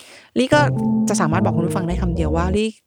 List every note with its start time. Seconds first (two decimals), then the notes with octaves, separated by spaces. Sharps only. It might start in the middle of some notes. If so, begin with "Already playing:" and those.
0.52 C3
0.76 A3
1.33 A2
1.48 D#3
1.90 B1
2.15 D#2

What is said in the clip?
ลี่ก็จะสามารถบอกคุณผู้ฟังได้คำเดียวว่าลี่